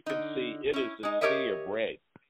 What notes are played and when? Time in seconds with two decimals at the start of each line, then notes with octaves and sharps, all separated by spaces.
0.06 D3 D#4
0.73 C#4 E4
1.03 G#3 D#4
1.21 G4 A4 A#4 C#5 D#5 E5